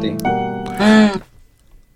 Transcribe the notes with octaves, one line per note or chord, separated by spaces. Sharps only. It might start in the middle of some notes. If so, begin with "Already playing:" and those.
Already playing: G2 E3 A3
B2 G3 A#3 F#5